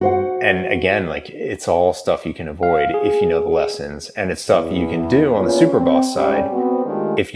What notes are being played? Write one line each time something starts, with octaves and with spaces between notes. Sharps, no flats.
F#4 C5 F#5
F5
G#4
E2
A#2 B3 C#4 E4 F4 G#4
C4
G#2 G3 C#4
B3 C4 F#4
D#3 G#3 A3 D4 F4 G4